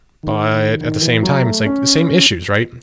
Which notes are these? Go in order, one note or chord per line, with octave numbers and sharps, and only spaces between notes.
D#3
D#3
D#3
E3
F#3
A3
C#4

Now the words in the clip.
But at the same time, it's like the same issues, right?